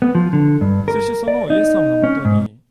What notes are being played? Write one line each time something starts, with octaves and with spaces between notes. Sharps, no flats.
B3
F3
D3
G2
A#4
D5
D#4
C#4
G#2